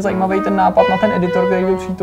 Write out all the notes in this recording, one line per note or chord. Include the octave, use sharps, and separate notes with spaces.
A2
D#4
B4
B4
F#3